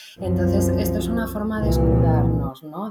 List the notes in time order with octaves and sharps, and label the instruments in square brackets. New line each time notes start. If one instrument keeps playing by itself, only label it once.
[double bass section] C2 F#2 F3
C2 A#2 E3 F3